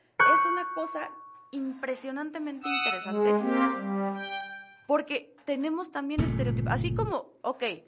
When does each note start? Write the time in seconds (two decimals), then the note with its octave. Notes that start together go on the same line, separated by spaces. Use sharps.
0.19 C#6 F#6 G6 C#7
2.63 F#5 D#6 E6
3.04 G#3
3.40 A#3 C4 G4
3.76 G3
4.15 G5
6.18 G1 A#2 C#3 A3